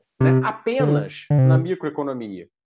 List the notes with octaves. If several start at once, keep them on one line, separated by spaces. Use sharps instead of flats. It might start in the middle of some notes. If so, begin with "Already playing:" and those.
C3
D3
D3
C3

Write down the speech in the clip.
né, apenas na microeconomia.